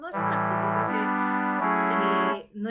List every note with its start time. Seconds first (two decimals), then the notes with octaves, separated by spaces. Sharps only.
0.13 A2 E3 G3
0.86 G3 B3 D4
1.60 F#3 A3 C#4 E4 G#4